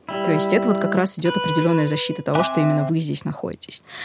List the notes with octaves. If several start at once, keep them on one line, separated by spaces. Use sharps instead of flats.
G3 E4
B4
C4 E5 G#5 D6 F#6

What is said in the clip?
То есть это вот как раз идет определенная защита того, что именно вы здесь находитесь.